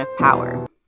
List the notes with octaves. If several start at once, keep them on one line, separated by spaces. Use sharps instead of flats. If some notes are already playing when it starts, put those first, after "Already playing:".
Already playing: C5
E2 B2 G3 B3 E4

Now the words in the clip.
of power.